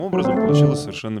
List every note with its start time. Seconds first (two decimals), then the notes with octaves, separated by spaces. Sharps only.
0.13 F#3
0.25 C4
0.37 A3
0.49 D3